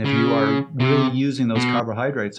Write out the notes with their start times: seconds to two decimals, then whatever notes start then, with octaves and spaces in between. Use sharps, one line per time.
0.05 C#3
0.80 C3
1.56 B2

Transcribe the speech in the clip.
if you are really using those carbohydrates